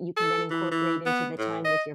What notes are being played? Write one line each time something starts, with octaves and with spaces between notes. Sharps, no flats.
A4
E3
E3
B3
A2
D#5